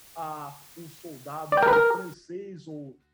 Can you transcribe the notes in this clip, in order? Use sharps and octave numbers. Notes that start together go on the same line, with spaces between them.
D5
G5
A#4
B4
A#4